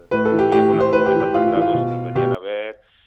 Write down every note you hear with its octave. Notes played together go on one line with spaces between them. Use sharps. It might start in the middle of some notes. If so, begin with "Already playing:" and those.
A2 B4
A4
E3
G4
A2 G4
E3
C5
A2 B4
G4
E3
G4
A2 F4
E4
E3
F4
B2
B2 G4